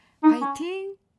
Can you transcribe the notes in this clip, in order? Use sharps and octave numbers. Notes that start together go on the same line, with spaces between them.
D#4
C#4